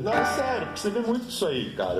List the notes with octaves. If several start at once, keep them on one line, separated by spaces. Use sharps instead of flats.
G#1 D4 F#5 G5